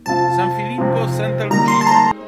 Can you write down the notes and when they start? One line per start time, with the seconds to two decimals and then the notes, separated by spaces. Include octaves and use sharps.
0.06 F2 C3 F3 C4 F4 A5
0.78 F2 C3 F3 C4 F4
1.50 D3 G3 A#3 D#4 A#5
1.68 C6
1.81 A5
1.87 A#5